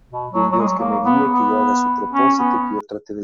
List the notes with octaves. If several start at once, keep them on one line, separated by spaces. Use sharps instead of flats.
B2
F#3
F#3
G#3
F#3
A#3
B3
B3
C#4
B3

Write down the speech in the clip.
de un Dios que me guíe, que yo haga su propósito que yo trate de